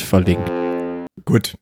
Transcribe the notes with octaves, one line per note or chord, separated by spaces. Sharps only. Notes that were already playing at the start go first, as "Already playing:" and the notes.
F2